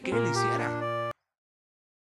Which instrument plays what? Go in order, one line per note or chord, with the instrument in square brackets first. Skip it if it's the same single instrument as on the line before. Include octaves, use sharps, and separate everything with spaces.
[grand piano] C4
[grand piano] A#2 A#3 [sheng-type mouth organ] A#4
[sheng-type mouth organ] G4
D4
D5